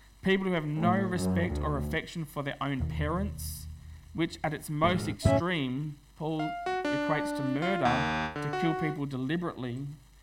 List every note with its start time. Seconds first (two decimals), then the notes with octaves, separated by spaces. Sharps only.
0.76 A2
1.17 F#2
1.48 D2
2.80 E1 D#2
4.83 D#1 D2 G#2
5.25 F2 G#2 B2 D#3 A3 C#4 E5
6.39 F5
6.66 F#4
6.85 D4
7.62 F4
7.85 D#2
8.36 D3
8.53 F#4